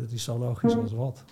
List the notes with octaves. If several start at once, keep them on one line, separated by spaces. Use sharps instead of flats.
A#3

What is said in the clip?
Dat is zo logisch als wat.